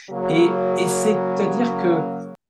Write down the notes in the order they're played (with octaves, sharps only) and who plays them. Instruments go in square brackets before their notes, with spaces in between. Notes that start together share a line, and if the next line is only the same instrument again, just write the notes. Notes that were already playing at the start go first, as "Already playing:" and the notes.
[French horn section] C#3 F#3 A#3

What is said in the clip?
Et c'est-à-dire que